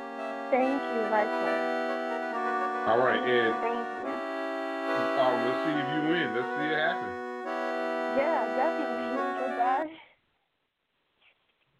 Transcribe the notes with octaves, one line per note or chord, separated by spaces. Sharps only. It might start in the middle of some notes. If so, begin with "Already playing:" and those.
Already playing: A#3 C#4 G4
E5
B3 E4 G4 E5
D5
C#5
B4
D5
C#5
A#4
B4
A#3 D4 F#4 A#4
B4
C#5
B4
C#5
B4
A#4
C#4 E4 G4
B4
B3 F#4 B4
A#4
B4
C#5
C#5
B4
B3 E4 G4 C#5
C#4 F#4 C#5
E5
D5
C#5